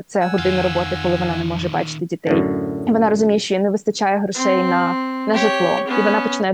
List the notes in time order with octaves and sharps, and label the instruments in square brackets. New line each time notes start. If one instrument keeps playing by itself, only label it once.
[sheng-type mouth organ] F#5 G#5 E6
[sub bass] F2 [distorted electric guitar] D#3 F4
[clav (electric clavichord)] F#2 A2 D3
[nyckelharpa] C4
G4 C#5
B3 C#4